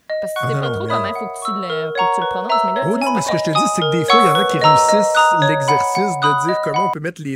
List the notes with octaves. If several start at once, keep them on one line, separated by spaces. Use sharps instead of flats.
D#5
F#5 C#6 F#6
A#4
C#5 E5 B5 D#6
F#5
C#6 E6
A#4
C#5 F#5 A#5 C#6
B4
E5 A#5 E6
C#5
G#5 B5
D#5
G#5 D#6
A#4
C#5 F#5 C#6 E6
B4
D#5 A#5 E6
D#5
A#5 D#6 F#6
C#5
F#5 B5
F#5
B5 D#6 F#6
D#5
F#5 B5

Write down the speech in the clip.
Parce que tu Ah sais non, pas trop mais- comment il faut, que tu le- faut que tu le prononces. Mais là, Oh tu sais, non, mais ce que je te dis, c'est que des fois, il y en a qui réussissent l'exercice de dire comment on peut mettre les